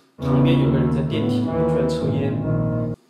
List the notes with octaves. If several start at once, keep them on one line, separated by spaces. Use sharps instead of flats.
E2 C#3
D#2
A2 B3
D#2 E3
G#1 A#2
A#1 D#3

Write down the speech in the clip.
旁边有个人在电梯里面居然抽烟，